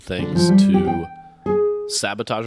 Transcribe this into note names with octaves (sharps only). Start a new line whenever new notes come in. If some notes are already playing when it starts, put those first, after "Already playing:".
D3
F3
G3
G4
G5
G#4